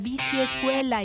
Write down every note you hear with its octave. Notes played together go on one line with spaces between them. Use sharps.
C3